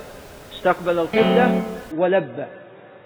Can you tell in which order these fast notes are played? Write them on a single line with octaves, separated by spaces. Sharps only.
A3 C4 F#3